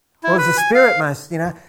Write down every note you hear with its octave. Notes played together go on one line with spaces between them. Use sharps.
E4
B4
G#5
F5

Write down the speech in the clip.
Or does the Spirit most, you know,